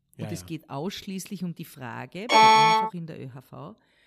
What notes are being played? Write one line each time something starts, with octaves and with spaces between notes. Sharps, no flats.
A3 C#6